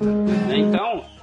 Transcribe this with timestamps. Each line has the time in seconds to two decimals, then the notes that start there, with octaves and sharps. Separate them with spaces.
0.01 G#3
0.27 F#3
0.53 G#3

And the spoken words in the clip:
Né? Então,